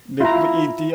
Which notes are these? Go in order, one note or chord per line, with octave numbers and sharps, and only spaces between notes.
E4 F4 A#5